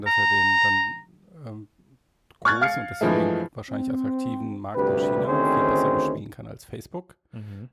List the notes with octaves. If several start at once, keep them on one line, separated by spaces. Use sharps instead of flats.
A#5
C#6 F6 F#6 G#6 A6
F5 F6 G#6 C7 C#7
G2 E3 F3 G#3 A3
C4
D2 G2 C3 G4 B4
D2 D#3 C4 C#4 G#4 C5